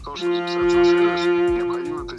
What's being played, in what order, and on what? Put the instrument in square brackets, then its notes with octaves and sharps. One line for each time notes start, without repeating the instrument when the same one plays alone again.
[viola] F3 F4